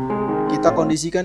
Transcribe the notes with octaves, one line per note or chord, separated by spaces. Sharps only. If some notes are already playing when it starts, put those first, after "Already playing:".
Already playing: C3
G#3
D#3
C4
A2 F4